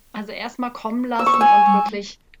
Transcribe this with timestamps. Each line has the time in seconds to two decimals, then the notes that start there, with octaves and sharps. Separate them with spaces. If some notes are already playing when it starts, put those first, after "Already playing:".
1.19 E6
1.26 C#6
1.34 E6
1.41 G#5